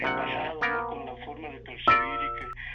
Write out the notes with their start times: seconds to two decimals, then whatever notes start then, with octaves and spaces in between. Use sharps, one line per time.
0.02 A#1 C3 F#5
0.61 A#3 B3 A#4
1.88 F4 A#4 D5 E6